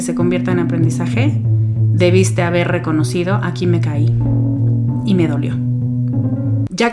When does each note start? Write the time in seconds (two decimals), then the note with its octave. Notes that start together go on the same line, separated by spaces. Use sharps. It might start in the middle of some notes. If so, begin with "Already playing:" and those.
Already playing: B3
0.20 B2
0.50 B2 C#4
0.81 B2
1.13 A2
1.45 A2
1.76 A2
2.07 A2
2.37 B2
2.69 B2
3.00 B2
3.31 B2
3.63 A#2
3.94 A#2
4.21 D4
4.25 A#2 C#4
4.56 A#2
4.88 B2 D4
5.19 B2
5.51 B2
5.81 B2
6.12 A2 C#4
6.24 C4
6.36 C#4
6.45 A2